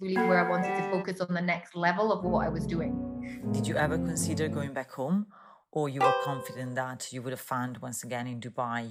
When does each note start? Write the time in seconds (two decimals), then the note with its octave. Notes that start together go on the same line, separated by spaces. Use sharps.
0.16 A#3 A4 F#5 B5 G#6 C7
0.62 G3 D5 B6 E7
2.21 B1 C#3 F#3 G#3 A3
2.74 F#2 B2 B3 C#4
3.40 A2 C3 G#3 A#3 B3
3.80 D#2 F3 C4
4.16 G1 E3 F3 A3 C4 C#4
6.01 G4 B4 C5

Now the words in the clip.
really where I wanted to focus on the next level of what I was doing. Did you ever consider going back home or you were confident that you would have found once again in Dubai